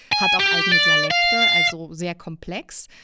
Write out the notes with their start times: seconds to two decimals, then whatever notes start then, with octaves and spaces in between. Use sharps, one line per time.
0.12 G#5
0.39 G4
0.72 D5
1.11 F5